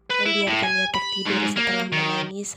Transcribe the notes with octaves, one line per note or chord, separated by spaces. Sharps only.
B4
E4
A2
G#5
B5
G#2
A#3
D#3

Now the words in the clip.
membiarkannya tertidur setelah menangis